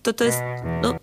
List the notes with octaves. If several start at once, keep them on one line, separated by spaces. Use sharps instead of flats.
B2
E2